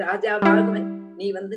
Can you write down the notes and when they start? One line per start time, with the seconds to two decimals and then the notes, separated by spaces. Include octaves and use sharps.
0.42 G3 E4